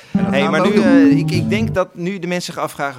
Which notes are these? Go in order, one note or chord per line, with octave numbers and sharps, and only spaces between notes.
G3
A3
C#4
D#3
A2
G1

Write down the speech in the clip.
Hey, gaan we maar nu, eh, ik, ik denk dat nu de mensen zich afvragen,